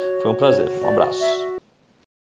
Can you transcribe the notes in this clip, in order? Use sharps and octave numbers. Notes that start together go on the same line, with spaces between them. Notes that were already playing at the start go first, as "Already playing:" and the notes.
Already playing: F#4 C#5
C#5
D5
E5